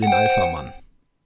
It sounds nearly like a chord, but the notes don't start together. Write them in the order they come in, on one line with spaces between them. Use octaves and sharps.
F#5 G5 C5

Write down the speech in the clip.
den Alpha-Mann.